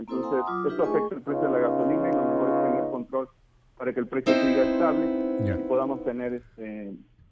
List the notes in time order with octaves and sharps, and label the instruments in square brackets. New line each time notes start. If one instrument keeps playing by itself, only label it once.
[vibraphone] A#3 C4 E4 A4 C5 D#6
E5 F#5 G#5 A#5 C6 D#6
F#3 F4 D6 D#6
D4 D#4 F4 G4 B4 E5
A3 G#4 D#5 G#5 C#6
[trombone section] C#3 B3 C#4 D#4 F4
[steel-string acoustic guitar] B3 C4 D#4 E4 C5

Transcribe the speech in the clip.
Entonces esto afecta el precio de la gasolina y lo mejor es tener control para que el precio siga estable y podamos tener este